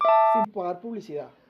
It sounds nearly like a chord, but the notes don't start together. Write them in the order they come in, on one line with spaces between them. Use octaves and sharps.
D6 E5 A5